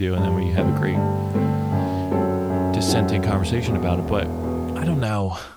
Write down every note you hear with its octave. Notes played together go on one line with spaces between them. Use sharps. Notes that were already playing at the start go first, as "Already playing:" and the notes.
G2
D3 A3 C4
G2
D3 A3 C4
F#2
F#3 C4 F#4 A4
F#2
F#3 C4 F#4 A4
E1
E2 B2
E1
E2 B2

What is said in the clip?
you. And then we have a great dissenting conversation about it. But I don't know.